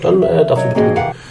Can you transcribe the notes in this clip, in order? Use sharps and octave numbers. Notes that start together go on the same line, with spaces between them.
E5
F#3 A#4 C#5 D#5
D#3 A#3 C4 F#4 G#4 D#5
D#3 E3 G4 F5 F#5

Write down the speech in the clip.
Dann äh, darfst du bitte beginnen.